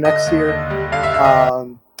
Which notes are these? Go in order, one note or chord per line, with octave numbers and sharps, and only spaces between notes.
D3 D#5
D#2
D3
G3
D3 F5
E5
D3 E5
D#5